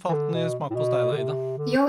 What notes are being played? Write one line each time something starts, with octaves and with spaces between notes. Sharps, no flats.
E3
D3
B2
A2
B2
D3
C3
D3